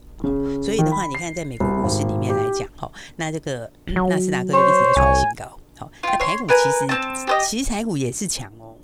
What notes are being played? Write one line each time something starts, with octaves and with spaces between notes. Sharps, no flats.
C#3
D#3
B5
C7
C2
G#1
G4
F#3
C5 C#5
C2 G#5
F4 G5
C#5 C6
A#4 B4 G#5
C4 A5
G4 C5 D#5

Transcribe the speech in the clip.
所以的话，你看在美国股市里面来讲，哈，那这个纳斯达克就一直在创新高。好，那台股其实其实台股也是强哦。